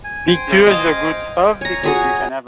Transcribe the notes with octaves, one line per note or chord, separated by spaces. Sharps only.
G#5
C5 G5 G#5
D#5 F5
C#5 G#5 A#5
F#4 G#4 C#5